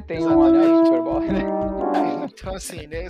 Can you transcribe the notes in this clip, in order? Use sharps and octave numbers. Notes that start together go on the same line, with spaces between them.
E4
G3 D#4
G#3 B3 C#4 D4 F4 F#4